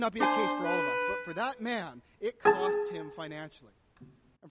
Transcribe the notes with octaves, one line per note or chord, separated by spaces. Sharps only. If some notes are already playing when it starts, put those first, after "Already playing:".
D4 C5 G#5
B4
G#4 A5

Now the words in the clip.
not be the case for all of us, but for that man, it cost him financially. And